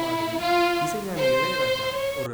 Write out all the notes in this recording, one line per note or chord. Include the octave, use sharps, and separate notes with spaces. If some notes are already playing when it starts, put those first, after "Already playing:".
Already playing: E4
F4
C5
C#5